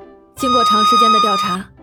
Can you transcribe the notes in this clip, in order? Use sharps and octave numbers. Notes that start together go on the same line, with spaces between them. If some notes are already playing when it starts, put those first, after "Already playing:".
D#6